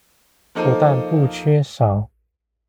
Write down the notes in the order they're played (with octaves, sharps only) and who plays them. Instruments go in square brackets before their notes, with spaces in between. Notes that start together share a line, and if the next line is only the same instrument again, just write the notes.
[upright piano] F3 A#3 D#4 A4 D#7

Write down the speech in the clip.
不但不缺少，